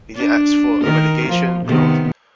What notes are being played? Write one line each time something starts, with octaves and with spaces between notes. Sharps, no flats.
D4
D#3 A#4
F3
C3 D#3 B3